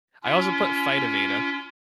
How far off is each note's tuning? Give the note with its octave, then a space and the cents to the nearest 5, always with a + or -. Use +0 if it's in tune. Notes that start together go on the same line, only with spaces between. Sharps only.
C#4 +30 F4 -35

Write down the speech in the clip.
I also put fight Aveda,